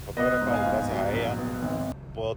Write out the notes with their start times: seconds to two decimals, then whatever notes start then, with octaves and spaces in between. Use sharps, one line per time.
0.17 B3 B4 D#5
0.41 G#2
0.53 F5 G#5
0.66 G#2
0.90 F#3
1.13 A#1
1.38 B3
1.62 G#1